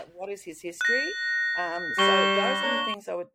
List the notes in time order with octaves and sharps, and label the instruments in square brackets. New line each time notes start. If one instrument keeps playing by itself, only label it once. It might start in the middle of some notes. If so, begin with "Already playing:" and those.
[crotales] F#6 A#6
[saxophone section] G3 [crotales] C#6 G7
[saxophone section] A#3 D4 C#5